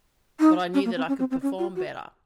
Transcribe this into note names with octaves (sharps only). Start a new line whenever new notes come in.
D#4
C#4
A#3
C4
C#4
C4
C4
C#4
F4
F#4